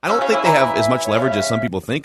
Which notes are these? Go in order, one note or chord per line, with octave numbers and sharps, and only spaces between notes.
C#3 C#4 E6
C#3 C#4 F5
E3 E4 G#5
E3 E4 A#5
E5
E5
C#5
C#3 C#4 E5 F5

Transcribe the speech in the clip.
I don't think they have as much leverage as some people think.